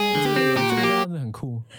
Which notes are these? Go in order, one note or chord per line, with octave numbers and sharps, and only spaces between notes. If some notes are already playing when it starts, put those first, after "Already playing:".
Already playing: G#4
D3
G4
C4
A#2 G4
F#4
A#3
G4